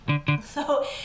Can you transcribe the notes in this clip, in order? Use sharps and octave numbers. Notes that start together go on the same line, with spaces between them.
D3
D3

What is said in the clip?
So